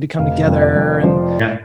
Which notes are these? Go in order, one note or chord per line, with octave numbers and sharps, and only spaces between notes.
F1 F5
F2
D5
F2
F3 C5